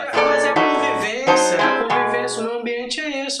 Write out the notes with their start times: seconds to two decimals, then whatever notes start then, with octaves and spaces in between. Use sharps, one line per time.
0.13 A#2 G#3 A3 E4 A4 D5
0.56 D#4 E4 F#4 A4
1.27 F#3 D#4 C5 A5
1.59 G#3 C4 E4
1.90 B2 G#3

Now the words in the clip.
é, mas é a convivência, é a convivência. O meu ambiente é esse.